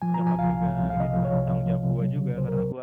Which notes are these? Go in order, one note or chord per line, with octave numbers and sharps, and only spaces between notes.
F3 G#5
F3 A#5
G#5
C2 F5
C2
C3
C2
F5
C3 D#5
F3
C#5
C2
C2
F3
C3
F#3
C#3
C#2
C5
F#3 A#4